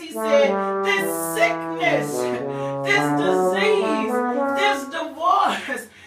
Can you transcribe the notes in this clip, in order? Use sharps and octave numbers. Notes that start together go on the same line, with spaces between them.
A3
G3
E3
D3
B2
C#3
D3
F#3
G3
A3
B3
C#4